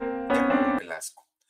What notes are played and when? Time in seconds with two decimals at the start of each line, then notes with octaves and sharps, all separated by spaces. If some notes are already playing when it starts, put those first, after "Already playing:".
Already playing: A#3 C4
0.30 B3 C#4
0.50 C4 D4